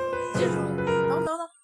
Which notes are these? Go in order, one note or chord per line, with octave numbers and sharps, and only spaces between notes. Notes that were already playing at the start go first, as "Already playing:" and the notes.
Already playing: A#2 C5
B4
F#2 C#3 F3 B4
B4
A#4
A#4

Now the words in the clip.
这时候等等等，